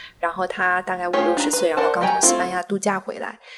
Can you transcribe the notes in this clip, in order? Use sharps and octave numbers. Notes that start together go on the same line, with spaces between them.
A3 F4 G4 G#4 C#5
D4 A#5
B4
A#4 C5 D5 F#5 A5
F#3 G4 G5 G#5 A#5
A3 C4 E4 F4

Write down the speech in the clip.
然后他大概五六十岁，然后刚从西班牙度假回来。